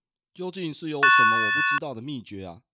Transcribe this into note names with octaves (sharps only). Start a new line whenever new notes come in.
C#6 F#6 A6 E7